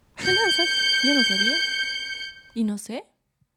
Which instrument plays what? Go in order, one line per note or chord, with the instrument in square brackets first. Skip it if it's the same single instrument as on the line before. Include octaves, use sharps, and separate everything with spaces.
[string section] G6 C#7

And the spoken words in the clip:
Te lanzas. Yo no sabía. Y no sé.